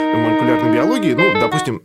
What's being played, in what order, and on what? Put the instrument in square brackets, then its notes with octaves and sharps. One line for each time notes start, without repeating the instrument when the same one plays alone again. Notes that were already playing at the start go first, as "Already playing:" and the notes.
Already playing: [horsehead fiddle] D#4 [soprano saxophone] A#4
[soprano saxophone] C5
A4
F#4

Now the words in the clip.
молекулярной биологии, ну, допустим,